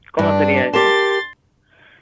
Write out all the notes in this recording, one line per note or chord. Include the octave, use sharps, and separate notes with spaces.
G2 D4
G4 A#4 A5 C6 A6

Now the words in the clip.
¿Cómo sería eso?